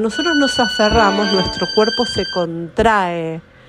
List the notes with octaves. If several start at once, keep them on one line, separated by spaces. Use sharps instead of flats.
F#6
A3 D4 F#4 A4
G6
G6